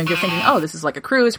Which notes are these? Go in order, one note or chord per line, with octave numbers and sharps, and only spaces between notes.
F#3
F3
D#3
A2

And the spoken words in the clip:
you're thinking, oh, this is like a cruise.